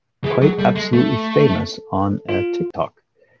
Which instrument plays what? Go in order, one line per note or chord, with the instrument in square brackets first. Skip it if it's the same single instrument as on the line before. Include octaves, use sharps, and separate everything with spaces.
[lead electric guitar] E3 [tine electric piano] G#4
[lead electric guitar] F#3
[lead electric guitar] G3 [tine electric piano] A4
[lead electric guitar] G#3
A3
[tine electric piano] F4